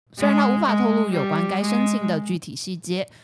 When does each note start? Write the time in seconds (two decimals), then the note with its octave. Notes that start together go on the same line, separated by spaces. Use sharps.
0.18 G#3
0.66 G#3
1.13 G3
1.61 G#3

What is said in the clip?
虽然他无法透露有关该申请的具体细节，